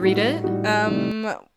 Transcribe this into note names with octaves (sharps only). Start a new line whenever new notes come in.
A2 G3 D#4 F#4
A2 G3 D#4 F#4
C3 E3 G3 D#4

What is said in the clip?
read it? Um,